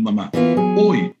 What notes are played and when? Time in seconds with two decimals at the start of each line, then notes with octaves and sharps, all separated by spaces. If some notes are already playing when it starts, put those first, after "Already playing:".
0.33 E3 A#3 B3 F4
0.57 F#3 G#4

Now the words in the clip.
mamá. Hoy,